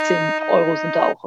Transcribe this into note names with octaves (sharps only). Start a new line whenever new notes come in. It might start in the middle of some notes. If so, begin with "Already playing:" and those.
Already playing: D#4
D#4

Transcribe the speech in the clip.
10 Euro sind da auch